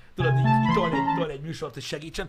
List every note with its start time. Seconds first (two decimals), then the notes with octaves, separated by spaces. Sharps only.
0.20 C3 G#5
0.44 A3 A5
0.64 B5
0.69 E3 C6
0.81 B5
0.93 C#4 A#5
1.06 A5